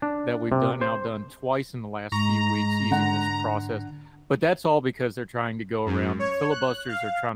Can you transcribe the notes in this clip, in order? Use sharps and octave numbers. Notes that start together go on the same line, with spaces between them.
D4
C3
C5
G#2 G#3 A#5 C#6
D3 F#5
F#2
C#5
F#6
F5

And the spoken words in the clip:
that we've done now done twice in the last few weeks using this process. But that's all because they're trying to go around filibusters. They're trying